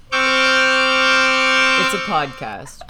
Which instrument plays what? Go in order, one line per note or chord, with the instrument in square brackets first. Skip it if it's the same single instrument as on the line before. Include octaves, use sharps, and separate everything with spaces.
[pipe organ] C4 C#6 D6 E6 F6 G6